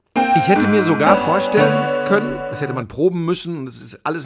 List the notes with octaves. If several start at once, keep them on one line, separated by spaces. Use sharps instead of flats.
A#3 C4 G5
G#2
G2 B3 C#4 D4
D3 B3 C#5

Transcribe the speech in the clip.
ich hätte mir sogar vorstellen können, das hätte man proben müssen, und das ist alles